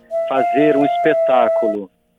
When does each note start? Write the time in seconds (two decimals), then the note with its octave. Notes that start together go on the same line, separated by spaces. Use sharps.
0.11 E5
0.35 F5
0.58 E5
0.81 F5
1.04 E5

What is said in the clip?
fazer um espetáculo